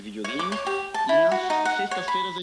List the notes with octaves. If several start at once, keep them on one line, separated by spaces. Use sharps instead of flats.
C#5
D6
C#5
G4
A5
E4
F#4
D#4
F#5
C#5
B5